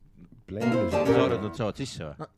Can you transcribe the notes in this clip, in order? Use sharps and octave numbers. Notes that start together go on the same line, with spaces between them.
D3 A#3 F5
E4 C5
D#2 D3 G4 G#4 D5 A5
C#4 D4 G4 A#4
E2